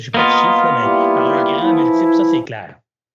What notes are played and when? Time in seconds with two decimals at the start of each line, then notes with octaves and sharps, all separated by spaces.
0.14 A#3 B3 F4 A#4 D#5
0.82 G3 E4 G4
1.60 E3 F3 E4